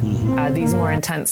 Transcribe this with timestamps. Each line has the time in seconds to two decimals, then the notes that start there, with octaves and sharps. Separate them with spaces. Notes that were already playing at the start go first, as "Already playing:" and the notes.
Already playing: B1 A#2
0.26 C4
0.61 G1 G2 A#3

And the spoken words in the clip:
mm-hmm. uh, these more intense